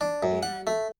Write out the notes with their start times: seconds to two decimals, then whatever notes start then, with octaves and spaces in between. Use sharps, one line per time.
0.01 D4
0.23 F#2
0.43 F#5
0.67 A3